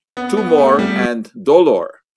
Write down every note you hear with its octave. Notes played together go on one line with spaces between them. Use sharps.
B3
B3
A3
G3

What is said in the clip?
tumor, and dolor